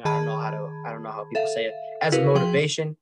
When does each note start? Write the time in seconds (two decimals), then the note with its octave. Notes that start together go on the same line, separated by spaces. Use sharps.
0.05 D#3 G#4 A5 B5 G#6
1.35 A4 E5 F5
2.12 E4 F#4 G#4 A#4 B4 F5
2.35 F3 G#4 G5 C6 F#7